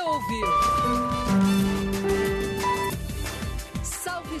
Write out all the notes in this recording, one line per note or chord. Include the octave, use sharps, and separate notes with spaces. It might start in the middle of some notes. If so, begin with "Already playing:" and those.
B5
D5
B3
G3
G4
B5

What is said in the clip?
ouviu? Salve,